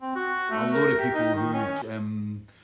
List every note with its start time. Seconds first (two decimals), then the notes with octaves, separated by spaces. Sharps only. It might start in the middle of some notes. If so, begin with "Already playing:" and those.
0.01 C4
0.15 F#4
0.50 A3
0.73 A#4
0.98 G4
1.14 D#4
1.34 D#3
1.53 C#4